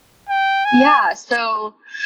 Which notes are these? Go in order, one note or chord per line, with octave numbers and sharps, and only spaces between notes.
G5
G#5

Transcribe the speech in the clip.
Yeah, so